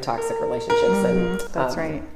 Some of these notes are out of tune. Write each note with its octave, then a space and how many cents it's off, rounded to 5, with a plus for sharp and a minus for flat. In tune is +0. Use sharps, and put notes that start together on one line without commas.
A#4 -40
A#4 +10